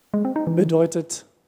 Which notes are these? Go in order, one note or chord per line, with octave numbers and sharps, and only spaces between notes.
G#3
C4
D#4
E3